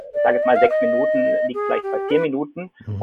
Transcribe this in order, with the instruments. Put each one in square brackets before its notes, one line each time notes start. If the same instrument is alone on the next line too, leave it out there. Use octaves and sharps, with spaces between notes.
[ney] D5
D#5
F5
D#5
G#4
G4
B4